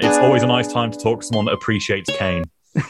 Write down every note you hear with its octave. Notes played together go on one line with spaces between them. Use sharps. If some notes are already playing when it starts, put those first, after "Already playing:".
B3 D4 G#4
C6
C#5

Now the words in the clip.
It's always a nice time to talk to someone that appreciates Kane.